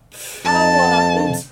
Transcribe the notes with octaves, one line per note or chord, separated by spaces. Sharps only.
F2 A5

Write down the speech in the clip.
Aua. Und,